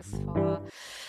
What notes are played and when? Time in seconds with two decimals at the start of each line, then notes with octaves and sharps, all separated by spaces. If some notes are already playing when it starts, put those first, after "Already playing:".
0.13 G1
0.35 G2 E3 G3